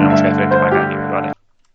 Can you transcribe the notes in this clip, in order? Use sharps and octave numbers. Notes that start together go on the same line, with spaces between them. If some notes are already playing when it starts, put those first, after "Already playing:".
Already playing: G2 D3 A3
E5
C5
G4